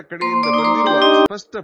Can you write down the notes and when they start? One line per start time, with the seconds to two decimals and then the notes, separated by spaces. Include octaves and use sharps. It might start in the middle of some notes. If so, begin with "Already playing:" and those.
0.21 A#3 C5 C6
0.43 D5 D6
0.54 D#4 A#5
0.64 C5 C6
0.86 D4 G4 G5
1.02 D#4 D#5